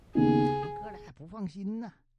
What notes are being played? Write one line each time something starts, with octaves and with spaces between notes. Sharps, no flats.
D#2 C#3 B3 D#4 G#4